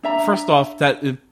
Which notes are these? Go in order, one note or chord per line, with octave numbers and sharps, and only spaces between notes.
D4 E5 A#5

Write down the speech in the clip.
First off, that uh,